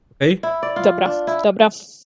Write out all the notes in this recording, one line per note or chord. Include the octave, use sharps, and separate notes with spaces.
E4
D5
F4
D4
E4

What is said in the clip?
Okay? Dobra, dobra.